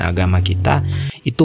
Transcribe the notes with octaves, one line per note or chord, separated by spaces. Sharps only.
C#4
F#2 B3
C#3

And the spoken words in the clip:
agama kita itu